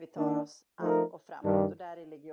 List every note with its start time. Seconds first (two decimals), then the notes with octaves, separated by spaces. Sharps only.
0.16 D#3 A#3 D4
0.79 F3 A3 D#4 A#4
1.42 G2 D#3 G3 D4